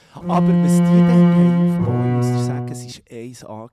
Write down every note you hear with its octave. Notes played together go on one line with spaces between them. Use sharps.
F3
B2